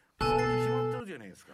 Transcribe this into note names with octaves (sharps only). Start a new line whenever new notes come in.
B2 A4 G#5 F#6
A6 C7